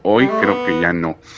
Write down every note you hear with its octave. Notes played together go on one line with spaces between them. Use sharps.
G3
A3
B3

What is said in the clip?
Hoy creo que ya no.